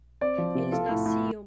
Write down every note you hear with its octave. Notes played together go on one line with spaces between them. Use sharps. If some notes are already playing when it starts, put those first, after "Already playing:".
C4 D5
F3
C3
F4 A4
A2
A2